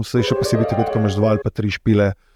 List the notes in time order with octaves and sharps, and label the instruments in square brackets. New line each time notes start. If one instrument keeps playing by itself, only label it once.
[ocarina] G4
[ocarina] G#4 [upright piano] B4
[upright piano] C5
[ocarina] G4
[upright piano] C#5
[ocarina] G#4
[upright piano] D5
[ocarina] A4 [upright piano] D#5
[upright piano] F5
G5
F#5
[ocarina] G#4 [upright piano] C#5
[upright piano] C5